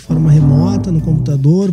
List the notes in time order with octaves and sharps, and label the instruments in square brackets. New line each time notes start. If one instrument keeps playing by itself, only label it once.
[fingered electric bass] A#1 B3
C#4
G#2 B3
A#1
B2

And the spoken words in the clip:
forma remota no computador,